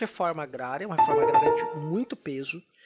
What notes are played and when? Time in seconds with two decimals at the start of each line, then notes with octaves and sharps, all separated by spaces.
0.98 A5
1.10 A4
1.22 A#4
1.34 A5
1.46 A#4